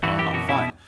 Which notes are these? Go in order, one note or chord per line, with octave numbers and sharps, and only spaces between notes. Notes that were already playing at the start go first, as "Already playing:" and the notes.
E3 F#4
F#2 G4
B2 F#4
B2 E4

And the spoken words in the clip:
Ja. fine.